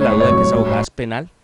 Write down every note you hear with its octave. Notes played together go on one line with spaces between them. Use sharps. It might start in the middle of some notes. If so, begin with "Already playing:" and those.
Already playing: A2 C#5
A2
C#5
F#3
A2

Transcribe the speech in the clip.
la duda de que esa jugada es penal.